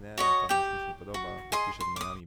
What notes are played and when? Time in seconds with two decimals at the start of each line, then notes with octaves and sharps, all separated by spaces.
0.18 F#4 C#5 D#5
0.49 G4 G5
1.14 F#4
1.52 G#4 D#5 C6
1.81 C6
1.96 D6 D#6